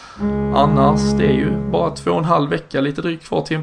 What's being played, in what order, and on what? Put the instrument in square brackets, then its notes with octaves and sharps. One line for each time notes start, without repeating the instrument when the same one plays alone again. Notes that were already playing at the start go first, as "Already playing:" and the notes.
[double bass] C#2 G#3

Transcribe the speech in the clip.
annars, det är ju bara två och en halv vecka, lite drygt kvar till en